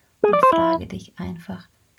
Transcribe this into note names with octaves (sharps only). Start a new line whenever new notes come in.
G#4
D5
C5
E4